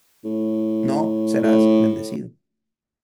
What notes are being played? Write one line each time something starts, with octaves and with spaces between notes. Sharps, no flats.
A2
A2